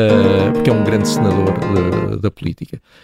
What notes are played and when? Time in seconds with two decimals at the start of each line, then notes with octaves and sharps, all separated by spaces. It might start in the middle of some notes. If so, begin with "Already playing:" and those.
0.09 D#2 A#3
0.24 D#3
0.39 D#3
0.55 D#3
0.70 D#2 G#3
0.85 D#3
1.00 D#2
1.16 D#3
1.31 F3
1.47 F2
1.62 F3
1.76 F3
1.92 F3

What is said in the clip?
porque é um grande senador de, da política.